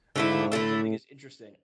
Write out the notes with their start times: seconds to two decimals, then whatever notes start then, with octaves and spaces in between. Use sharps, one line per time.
0.16 G#2 D3 A3 E4
0.52 A2 D3 A3 E4